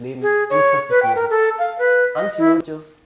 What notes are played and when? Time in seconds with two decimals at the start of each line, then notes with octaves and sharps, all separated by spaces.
0.22 G#4
0.50 C#5
0.90 B4
1.03 G5
1.15 A#4
1.30 A4
1.59 F5
1.79 B4
2.15 D#5
2.38 E4